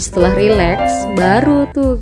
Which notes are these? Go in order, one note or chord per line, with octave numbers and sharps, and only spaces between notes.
G3
B4 D5
C3
C5 E5
F2
G5
C4 D5 F5
G3
C3 E5 G5
F2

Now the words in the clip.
setelah relax baru tuh